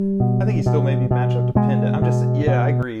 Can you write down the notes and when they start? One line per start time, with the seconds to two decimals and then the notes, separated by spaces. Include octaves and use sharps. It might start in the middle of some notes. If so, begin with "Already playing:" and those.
Already playing: G3
0.20 B2
0.66 B2
1.11 B2
1.55 B2 G#3
2.02 B2
2.47 B2